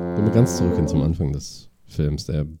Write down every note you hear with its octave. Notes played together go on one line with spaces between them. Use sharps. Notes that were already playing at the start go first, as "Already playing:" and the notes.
Already playing: F2 F3
F#3
B3
A#3
A3
C#4
C4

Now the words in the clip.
wenn wir ganz zurückgehen zum Anfang des Films, der